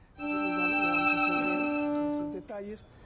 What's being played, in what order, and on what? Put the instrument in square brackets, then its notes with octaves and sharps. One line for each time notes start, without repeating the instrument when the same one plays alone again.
[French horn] D4 [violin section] G5 E6